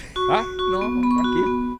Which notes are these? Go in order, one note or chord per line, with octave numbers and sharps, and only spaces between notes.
F#4 C#6
F#4
F#4 C#6
B3
B3 B5
C#6
B5
F#4
B3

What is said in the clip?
¿Ah? No, no, tranquilo.